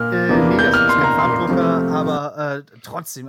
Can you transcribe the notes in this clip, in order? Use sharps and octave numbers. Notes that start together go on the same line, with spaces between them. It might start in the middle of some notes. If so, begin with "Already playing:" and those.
Already playing: A#2 A#3 F6
E2 C3 E3 A#3 D4
G6
F6
C6
A#5
C6
C3 F3 A3 C4